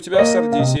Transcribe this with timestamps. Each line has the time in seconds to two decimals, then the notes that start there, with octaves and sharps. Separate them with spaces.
0.14 C#5
0.18 A#3 D#5
0.52 F5
0.59 C3 D#5